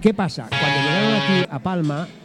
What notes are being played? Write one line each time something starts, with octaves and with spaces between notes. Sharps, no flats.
C#3 C#4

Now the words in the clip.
¿Qué pasa? Cuando llegaron aquí a Palma,